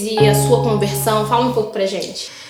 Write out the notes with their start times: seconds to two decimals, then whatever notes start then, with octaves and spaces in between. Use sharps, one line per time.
0.17 C#2 C#3 G#4 G#5